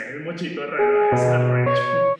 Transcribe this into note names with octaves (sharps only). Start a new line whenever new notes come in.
G#4
B2
C#5